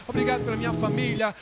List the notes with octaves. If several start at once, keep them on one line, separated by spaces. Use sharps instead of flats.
D#2 G#4
E1
E3
C#3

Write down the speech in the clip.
obrigado pela minha família,